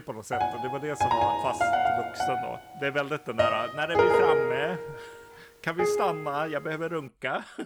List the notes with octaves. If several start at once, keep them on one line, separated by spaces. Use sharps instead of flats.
F#5
G#5
G#5
A#5
G#5
F5
F#5
F5
F#5
D#5
G#4
A#4
G#4
A#4
A#4
G#4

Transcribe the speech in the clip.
på något sätt och det var det som var fast vuxen då. Det är väldigt den där, när är vi framme? kan vi stanna? Jag behöver runka.